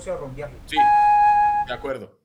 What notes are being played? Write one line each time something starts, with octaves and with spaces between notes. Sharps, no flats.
G#5